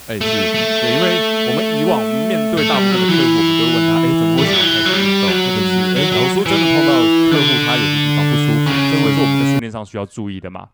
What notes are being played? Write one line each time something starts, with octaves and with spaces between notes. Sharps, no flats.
A3
A3
A3
G3
F#3
E3
A3
G3
F#3
E3
F#3
G3
F#3
F#3
F#3
E3
D3
C#3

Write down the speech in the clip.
哎，是。对，因为我们以往面对大部分的客户，我们都会问他，哎，怎么会想要开始运动？或者是，哎，假如说真的碰到客户他有些地方不舒服，这会是我们在训练上需要注意的嘛？